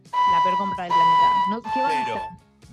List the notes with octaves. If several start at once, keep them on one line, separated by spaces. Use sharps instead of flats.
B5
B5
A5